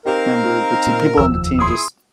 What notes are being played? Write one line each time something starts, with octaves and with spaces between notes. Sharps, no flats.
C4 D#4 G4 A#4 F5
A#2
F1 D#2 F3 E6
E4 G#4 C6 D#6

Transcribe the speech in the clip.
members, the te- people on the team, just